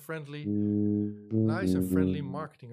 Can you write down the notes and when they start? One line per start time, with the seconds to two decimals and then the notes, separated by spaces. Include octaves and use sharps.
0.45 G#2
1.32 A2
1.61 F#2
1.91 F#2